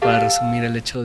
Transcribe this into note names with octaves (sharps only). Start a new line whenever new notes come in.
G4 A4 F5